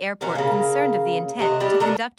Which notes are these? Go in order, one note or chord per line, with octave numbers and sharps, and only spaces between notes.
D#3 C#4 F#4 A#4
C#3 A#3
C3 A3 D#5 F#5
G3 D4 G4 D#5
A3 D4 A#4 D#5